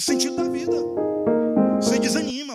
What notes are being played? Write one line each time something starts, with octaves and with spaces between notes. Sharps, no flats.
C4 F4
C4 F4
F4 A#4
D#4 G#4
A#3 D#4
G#3 C4
A#3